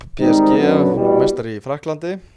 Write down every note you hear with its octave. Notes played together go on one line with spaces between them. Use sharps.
G#2 D#3 G3 C4 D#4
F#2 D3 F#3 B3
E2 B2 G3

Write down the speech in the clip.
PSG mestar í Fraklandi